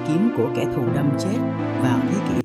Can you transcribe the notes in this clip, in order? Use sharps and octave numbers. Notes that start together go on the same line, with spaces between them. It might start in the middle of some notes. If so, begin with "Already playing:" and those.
Already playing: B2 D4 F4
A2 E3 C4 E4
B3 D4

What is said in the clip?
kiếm của kẻ thù đâm chết vào thế kỷ